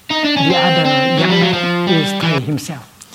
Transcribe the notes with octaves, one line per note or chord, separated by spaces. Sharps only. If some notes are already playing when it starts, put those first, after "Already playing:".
D#4
D4
C#4
C4
C4
F#3
G3
F#3
F3
G3
E3